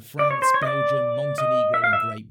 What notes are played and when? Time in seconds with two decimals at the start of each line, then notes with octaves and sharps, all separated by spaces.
0.19 D5
0.31 C#5
0.42 C5
0.54 C#5
0.62 D#5
0.66 D5
1.38 D#5
1.74 E5
1.84 F5
1.93 E5